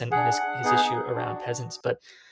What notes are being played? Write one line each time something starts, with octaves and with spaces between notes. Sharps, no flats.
D4 G#4 F#5
B3 D#4 G#4
D4 F#4